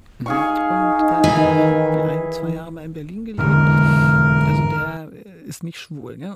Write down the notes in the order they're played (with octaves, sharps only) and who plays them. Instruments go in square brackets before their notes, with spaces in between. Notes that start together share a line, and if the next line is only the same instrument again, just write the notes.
[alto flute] D#4 [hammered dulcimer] G#4 F5 C#6
[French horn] D#3 [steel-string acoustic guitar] E3
[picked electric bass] G#2 D3 E3 [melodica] A#4